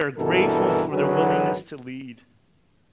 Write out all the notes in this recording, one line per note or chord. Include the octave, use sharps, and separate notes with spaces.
C2 G2 B2 E3 A4 A#4
G#1 D3 F#3 F#4 G#4 B4